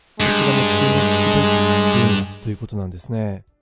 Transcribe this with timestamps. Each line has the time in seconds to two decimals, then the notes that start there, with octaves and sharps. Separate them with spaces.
0.20 G2 G#3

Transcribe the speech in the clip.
こちらも注目すべき分野ということなんですね。